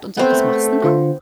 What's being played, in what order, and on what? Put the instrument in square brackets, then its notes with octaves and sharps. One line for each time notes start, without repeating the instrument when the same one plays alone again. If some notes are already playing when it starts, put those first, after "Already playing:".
[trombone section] A3 [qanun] B3 C4
[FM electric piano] D3 F4 C5